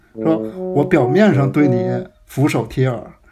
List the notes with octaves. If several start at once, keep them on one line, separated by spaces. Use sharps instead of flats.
A2
F#3
F#4
G2
F#3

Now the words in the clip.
说我表面上对你俯首帖耳。